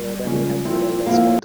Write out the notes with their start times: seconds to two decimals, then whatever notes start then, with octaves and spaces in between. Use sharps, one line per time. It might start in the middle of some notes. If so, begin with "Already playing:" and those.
Already playing: G3
0.24 C#3 F3 G#3 C#4
0.65 F3 C4 E4
1.06 F3 A#3 C4 E4